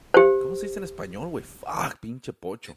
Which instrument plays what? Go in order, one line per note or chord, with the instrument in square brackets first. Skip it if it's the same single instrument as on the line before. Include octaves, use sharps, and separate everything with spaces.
[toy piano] G4 C5